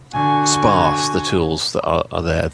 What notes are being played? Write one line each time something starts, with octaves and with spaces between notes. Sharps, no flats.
D3 F#4 G#5